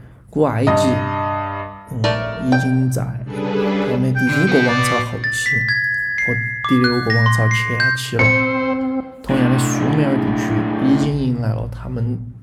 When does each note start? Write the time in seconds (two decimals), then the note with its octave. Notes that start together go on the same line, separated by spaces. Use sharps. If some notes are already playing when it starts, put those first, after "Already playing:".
0.67 G2 D#5
2.04 A3 A#4 D5
2.52 G5
3.24 C#3 G3 D4 G#4 A4 B4
4.16 G5
4.29 D3 D4
4.49 B3 F#4
4.68 D5
5.24 A6
5.46 B6
5.69 G#6
6.18 C7
6.65 D6
6.84 F#6
7.10 A#6
7.26 C6
7.51 C7
7.80 G6
8.19 C4 C5 C#7
9.30 A2 D4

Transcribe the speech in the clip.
古埃及，嗯，已经在他们的第五个王朝后期和第六个王朝前期了。同样的，苏美尔地区已经迎来了他们